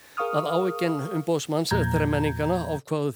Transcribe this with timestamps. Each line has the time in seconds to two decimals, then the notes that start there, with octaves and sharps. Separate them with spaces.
0.17 G#4 A#4 F5 C#6 D#6 F6
1.71 E2 A#2 F3 A#5 G6 G#6